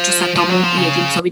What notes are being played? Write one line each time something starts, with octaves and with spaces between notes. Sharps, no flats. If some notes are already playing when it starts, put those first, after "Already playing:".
Already playing: F3
F3
F#3
F3
C#3